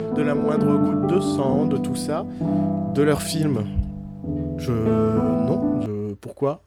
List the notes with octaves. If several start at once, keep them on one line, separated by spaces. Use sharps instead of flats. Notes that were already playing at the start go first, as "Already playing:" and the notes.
Already playing: A2 E3 A3
B3
A3
G2 D3 A3
D4
G4
D4
A3
G2 E3 B3
G2 E3
G2 D3
E2 D3
A3
A2 E3 B3
D4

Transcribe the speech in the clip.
de la moindre goutte de sang, de tout ça, de leurs films. Je non, je pourquoi?